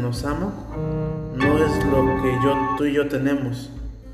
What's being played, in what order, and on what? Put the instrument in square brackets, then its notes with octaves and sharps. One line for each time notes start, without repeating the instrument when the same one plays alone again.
[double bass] B1 D#3
[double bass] F1 B1 [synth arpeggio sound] G4 A5 C#6